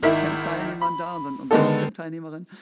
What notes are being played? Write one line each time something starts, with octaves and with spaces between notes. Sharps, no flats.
G#1 D#3 E4 E5
B5
D3 D#3 G#3 B3 A4